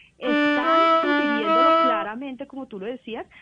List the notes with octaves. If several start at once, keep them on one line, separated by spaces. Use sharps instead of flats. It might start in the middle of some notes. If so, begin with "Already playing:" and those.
D4
E4
D4
E4